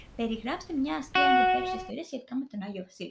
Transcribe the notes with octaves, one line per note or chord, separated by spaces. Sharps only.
F#4